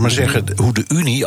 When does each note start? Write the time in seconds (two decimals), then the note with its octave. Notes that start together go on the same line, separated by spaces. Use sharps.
0.03 G#2
0.11 B2
0.19 F#2
0.27 C#3
0.34 G2